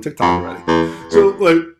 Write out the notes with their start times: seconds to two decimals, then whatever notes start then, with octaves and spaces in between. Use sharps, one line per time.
0.21 F2
0.68 E2
1.12 E2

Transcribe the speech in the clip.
TikTok already. So like